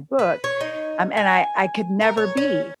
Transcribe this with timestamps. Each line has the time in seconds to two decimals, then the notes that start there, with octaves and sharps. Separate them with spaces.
0.19 B4
0.44 C#5
0.61 D#4
1.17 G#5
2.01 A#4
2.17 C#5
2.37 C#4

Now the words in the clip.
book. Um, and I, I could never be